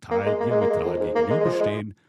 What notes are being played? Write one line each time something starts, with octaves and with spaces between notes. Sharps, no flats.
A#3
G#3
A#3
G#3
A#3
G#3
F2
G#2
A#3
G#3
G#3
F3
G#3